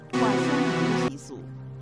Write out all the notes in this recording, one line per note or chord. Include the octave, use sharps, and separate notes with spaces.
C3 E3 B3 F#4